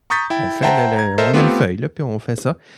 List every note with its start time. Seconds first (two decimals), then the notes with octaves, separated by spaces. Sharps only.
0.10 A#5 C#6 D#6 G6 A6 B6
0.30 E4 G5
0.63 C5 E5 F#5 G5 A5 A#5
0.96 A#5 G#6
1.18 A4 A#4 C5 D#5 E5
1.33 A3 B3 C4 F4 G4